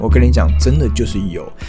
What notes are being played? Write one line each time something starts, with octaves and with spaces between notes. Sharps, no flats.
D2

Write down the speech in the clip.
我跟你讲，真的就是有